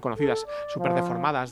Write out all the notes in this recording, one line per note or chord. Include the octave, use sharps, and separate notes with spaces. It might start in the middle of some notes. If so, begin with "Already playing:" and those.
A4
D5
F3